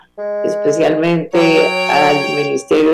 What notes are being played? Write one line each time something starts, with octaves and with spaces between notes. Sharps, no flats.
G#3
F#3 C#5 G5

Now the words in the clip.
especialmente al Ministerio